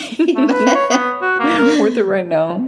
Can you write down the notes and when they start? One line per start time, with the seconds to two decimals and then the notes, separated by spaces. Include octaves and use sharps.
0.35 A3
0.51 B4
0.75 C#5
0.92 B3
1.22 F#4
1.40 A#3
1.59 A#4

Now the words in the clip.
day. Worth it right now.